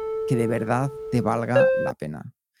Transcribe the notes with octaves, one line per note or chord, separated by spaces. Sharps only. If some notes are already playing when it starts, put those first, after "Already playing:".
Already playing: A4
C#5
C5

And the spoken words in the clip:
que de verdad te valga la pena.